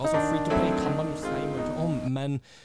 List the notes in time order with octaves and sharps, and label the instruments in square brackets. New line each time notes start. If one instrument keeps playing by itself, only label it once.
[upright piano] D#4
[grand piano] D#3 [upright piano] D4
[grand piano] F#3 A3 C4 E4
D#3
G#3 C4 F4
[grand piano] B2 [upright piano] D#4